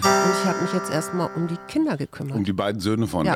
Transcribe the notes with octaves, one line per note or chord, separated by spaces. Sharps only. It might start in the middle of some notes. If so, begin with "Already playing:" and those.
C3 G3 A#5 D6